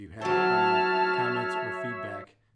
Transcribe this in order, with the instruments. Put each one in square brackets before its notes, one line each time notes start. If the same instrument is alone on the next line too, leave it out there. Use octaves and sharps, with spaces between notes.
[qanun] F#3 C5 [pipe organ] C#5 E5 E6 [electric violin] A5 F6